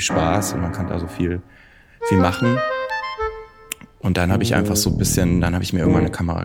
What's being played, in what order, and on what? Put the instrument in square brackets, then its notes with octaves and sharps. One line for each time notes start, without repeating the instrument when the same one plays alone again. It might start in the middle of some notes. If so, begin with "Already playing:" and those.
[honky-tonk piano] A1 G2 B3 C#4 D#4
[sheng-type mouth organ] A#4
C4
F6
C5
D#5
C5
A5
C6
A4
[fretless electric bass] A#2
G#2
D#1
A1 A2 D#3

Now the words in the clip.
Spaß und man kann da so viel, viel machen. Und dann habe ich einfach so ein bisschen, dann habe ich mir irgendwann eine Kamera